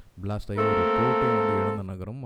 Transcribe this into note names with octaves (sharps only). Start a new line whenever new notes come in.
A3 A#3 C4 A4 A#4